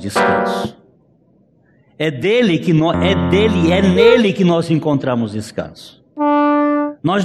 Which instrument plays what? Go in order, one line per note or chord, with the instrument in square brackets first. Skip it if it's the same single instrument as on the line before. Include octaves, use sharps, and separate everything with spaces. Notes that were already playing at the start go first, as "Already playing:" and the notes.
[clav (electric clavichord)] F#3 G3 A#3 G4 B4 E5
[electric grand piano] F2
[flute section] A4 A#4
[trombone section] D4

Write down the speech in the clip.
descanso. É dele que nós, é dele, é nele que nós encontramos descanso. Nós